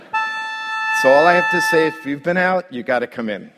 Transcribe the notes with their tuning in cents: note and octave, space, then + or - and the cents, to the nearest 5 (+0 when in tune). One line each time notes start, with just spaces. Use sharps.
A5 +0 E6 +0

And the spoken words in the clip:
so all I have to say, if you've been out, you got to come in,